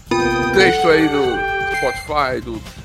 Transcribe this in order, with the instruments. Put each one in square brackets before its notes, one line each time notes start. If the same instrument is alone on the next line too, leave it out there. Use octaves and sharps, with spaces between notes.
[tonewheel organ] C3 A#3 B3 [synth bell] F4 B5 [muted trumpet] G5 [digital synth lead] D#6
[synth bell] A4 [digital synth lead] F#5
[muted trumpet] D4 [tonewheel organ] G4
[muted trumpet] G5
[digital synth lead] C7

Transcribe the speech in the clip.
texto aí do Spotify, do,